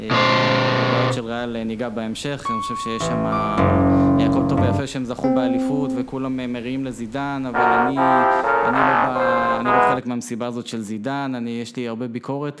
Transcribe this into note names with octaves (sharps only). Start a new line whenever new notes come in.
B2 C5
C#6
A1
D6
F#1
G2
C4
A#1 F#2 D3 F#4 A#4
F3 C4 E4 G4
A#2 C#3 C#4 A4 A#4
G#1
A1 C5
E3 F#3 G#3 B3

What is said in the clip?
ובבעיות של ריאל ניגע בהמשך, אני חושב שיש שם, הכל טוב ויפה שהם זכו באליפות וכולם מריעים לזידן, אבל אני, אני לא בא, אני לא חלק מהמסיבה הזאת של זידן, אני, יש לי הרבה ביקורת